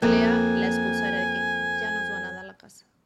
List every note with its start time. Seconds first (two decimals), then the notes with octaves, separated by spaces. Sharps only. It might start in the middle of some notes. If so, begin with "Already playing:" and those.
0.02 F2 A#3 G#5